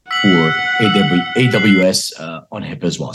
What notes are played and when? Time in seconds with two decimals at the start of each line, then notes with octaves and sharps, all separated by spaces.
0.11 F#5 E6 B6 F#7
0.82 E6 B6 F#7
1.54 F#6 C7 F#7